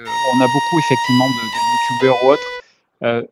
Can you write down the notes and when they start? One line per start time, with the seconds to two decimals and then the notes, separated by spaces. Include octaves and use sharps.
0.08 A#5
1.05 B5
1.54 A#5
2.02 B4